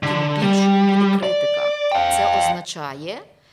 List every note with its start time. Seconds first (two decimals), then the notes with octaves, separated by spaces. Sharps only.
0.03 D3
0.42 G3
1.23 D5
1.92 F5 G5